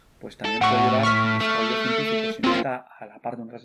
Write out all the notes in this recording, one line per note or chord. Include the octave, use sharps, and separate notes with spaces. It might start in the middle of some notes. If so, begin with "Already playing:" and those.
A4
A2 F#5 C#6
C#6 F6 B6
A3
A#3 C4 C#4 F4